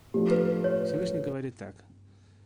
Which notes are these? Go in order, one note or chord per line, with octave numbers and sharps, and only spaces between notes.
A2 F3 A3 D4 G4
B4
C#5